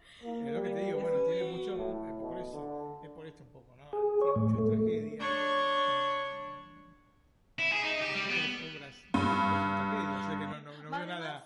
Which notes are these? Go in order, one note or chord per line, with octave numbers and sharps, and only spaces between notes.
A#3
G3
B4
F#4
A2
B2
D3
G#4
C#5
A2
A3
A3
D4 C#5
E4
G#4
D#4
G4
G3
B3
G2